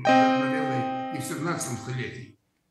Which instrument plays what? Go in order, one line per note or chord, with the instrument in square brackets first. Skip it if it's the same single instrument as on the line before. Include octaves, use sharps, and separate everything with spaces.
[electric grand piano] C4 D#5 G5